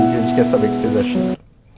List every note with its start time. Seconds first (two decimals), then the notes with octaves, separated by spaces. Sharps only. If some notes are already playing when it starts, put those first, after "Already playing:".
Already playing: B2 B3 E4 E5 F#5
0.24 B3
0.53 G#3
0.85 B3
1.15 F#3